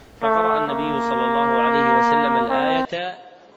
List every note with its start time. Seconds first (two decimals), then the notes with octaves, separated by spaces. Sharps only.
0.23 A3
0.68 A#3
2.49 C4